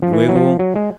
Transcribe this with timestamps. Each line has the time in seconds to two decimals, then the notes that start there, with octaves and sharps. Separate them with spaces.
0.02 F3
0.13 E3
0.29 F#3
0.36 F3
0.59 F#3
0.76 G#3